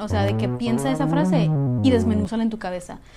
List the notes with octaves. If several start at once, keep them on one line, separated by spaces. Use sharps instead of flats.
F#2
G#2
A2
B2
B2
C#3
D#3
D#3
E3
F#3
E3
D#3
C#3
B2
G#2
F#2